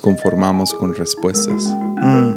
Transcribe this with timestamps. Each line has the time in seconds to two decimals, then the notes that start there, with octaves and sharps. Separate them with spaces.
0.06 D#5
0.22 D#5
0.38 G#5
0.54 G#5
0.70 G#4
0.86 G#4
1.01 G#4
1.17 D#4
1.34 G#3 A#4
1.41 A#3
1.49 G#3 F#4
1.66 C#4
1.81 F#4
1.97 C#4
2.13 A#4